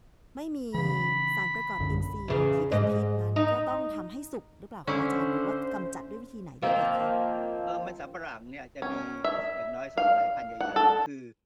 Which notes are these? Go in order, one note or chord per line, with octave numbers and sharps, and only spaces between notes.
C#3 E3 B5
A#1 F#2 D3
E2 C#3
G#2 D#5
D#4
D3 C#4 E4 C5
D#3 F3 A#3 C4
C#4
E5
F5
F#5
A4